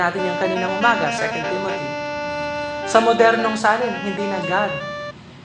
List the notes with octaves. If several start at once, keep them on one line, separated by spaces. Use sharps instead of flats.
D4
E4
A#3
D4
C#4
D4
A#3
A3
A#3
G3 A#3 D4
G3 A#3 D4
G4
A#3 D4 F4
A#3 D4 F4
D4
C#4
A3
A#3
C#4
D4
C#5
C#5
C#5
D5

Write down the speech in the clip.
natin yung kaninang umaga, 2 Timothy. Sa modernong salin, hindi na God.